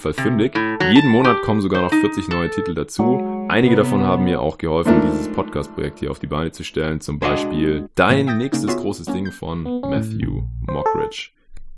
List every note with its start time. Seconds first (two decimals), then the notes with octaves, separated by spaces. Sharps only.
0.18 C3
0.55 A2
0.80 F#3
0.95 A5
1.24 G4
1.74 C5
1.92 D#4
2.31 A4
2.99 F#3 G#3
3.63 C3 B3
4.85 G#2 F3 A3 D4 A#4
7.22 G#3 D4 F#4 D#5
8.10 A2 E3 A3 A#3 E7
8.27 E5 G5 D#6 G6 A6 A#6
8.52 C#3 A#3 C#4 D#4
8.67 B3 F4 F#4 G#4 C#5 E5
9.07 F#3 A#3 C#4
9.25 G6
9.65 B3
9.83 C#4
9.96 A2
10.22 A#1
10.69 C5
10.86 A4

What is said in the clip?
Fall fündig. Jeden Monat kommen sogar noch 40 neue Titel dazu. Einige davon haben mir auch geholfen, dieses Podcast-Projekt hier auf die Beine zu stellen. Zum Beispiel Dein nächstes großes Ding von Matthew Mockridge.